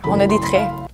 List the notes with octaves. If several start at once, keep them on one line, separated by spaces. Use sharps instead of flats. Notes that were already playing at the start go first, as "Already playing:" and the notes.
F#2 C#3 E3 A3 B5
C6
B5
F5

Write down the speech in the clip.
On a des traits,